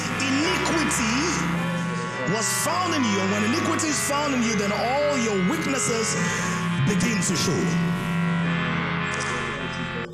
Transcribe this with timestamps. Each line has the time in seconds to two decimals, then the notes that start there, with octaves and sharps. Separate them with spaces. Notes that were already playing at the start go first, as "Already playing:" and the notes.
Already playing: G#2 D#3 F#3 A3
0.12 F4
0.40 D2 C#3 E3 G3 E4
0.69 F4
1.55 B2 G3 F4
1.84 F#4
2.12 G4
2.41 G4
2.69 G#2 E3 G#3 F#4
2.98 E4
3.27 F4
3.55 F#4
3.84 F2 C#3 E3 A3 G4
4.12 A#4
4.41 G#4
4.98 F#2 C#3 F#3
6.13 A2 F3 G#3 G4
6.41 F#4
6.70 F4
6.99 G4
7.27 G2 D3 G3 F#4
7.56 F#4
8.42 F2 C#3 E3 G#3 F4
8.71 D#4
8.99 F4
9.56 F2 C3 F3 A3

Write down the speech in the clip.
iniquity was found in you. And when iniquity is found in you, then all your weaknesses begin to show.